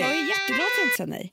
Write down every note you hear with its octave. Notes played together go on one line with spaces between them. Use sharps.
G4
G4
C5
B4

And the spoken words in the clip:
jag är jätteglad att jag inte sa nej.